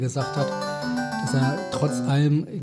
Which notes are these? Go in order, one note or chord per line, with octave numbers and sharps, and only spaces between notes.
D3 G4
G3 C5
D4
D5
D3
E2 F#5
D3 G5
A3 G5
E2 F#5
E4 G5
F#3
C4
B2